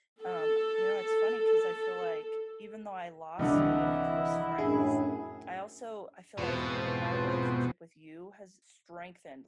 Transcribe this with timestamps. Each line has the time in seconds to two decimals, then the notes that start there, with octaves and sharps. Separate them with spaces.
0.23 A4
1.42 A4
3.39 C2 D3 E3 E4 D#5 E5 F#5
4.58 F#2 A2 D4 G#4
6.37 E2 G#2 B2 C4 F4 B4 C5 A5